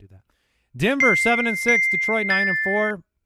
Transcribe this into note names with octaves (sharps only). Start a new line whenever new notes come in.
C7
C7
A6